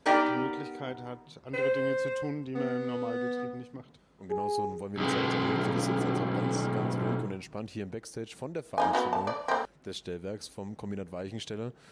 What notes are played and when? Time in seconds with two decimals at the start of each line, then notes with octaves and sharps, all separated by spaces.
0.06 B3 D#4 G4 A#4 D5 G5
1.53 C5
2.55 B3
4.30 G#4
4.97 B1 G#3
8.78 A#3 D#4 G#5
8.93 B3 F#4
9.13 A5
9.27 D5
9.48 A#3 C4